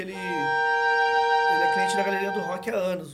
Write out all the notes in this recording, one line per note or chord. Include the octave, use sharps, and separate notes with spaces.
A#4 G5